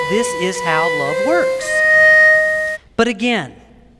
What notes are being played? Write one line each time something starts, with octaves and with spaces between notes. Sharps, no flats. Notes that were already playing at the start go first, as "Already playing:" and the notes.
Already playing: B4
B4
C5
D#5